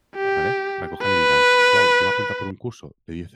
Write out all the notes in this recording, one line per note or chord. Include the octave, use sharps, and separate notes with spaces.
G4
B4